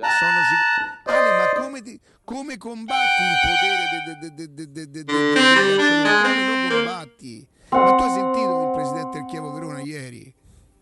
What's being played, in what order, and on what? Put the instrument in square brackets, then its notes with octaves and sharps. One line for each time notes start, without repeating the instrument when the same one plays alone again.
[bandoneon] A5 A#5 F#6
C5 D5 D#5
[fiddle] F#5 G5
[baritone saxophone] D3
C4
G3
D4
G#3
C4
A#3
[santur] C4 F#5